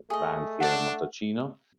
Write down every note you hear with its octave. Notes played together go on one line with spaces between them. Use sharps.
A3 G#4 D#5
D4 F#5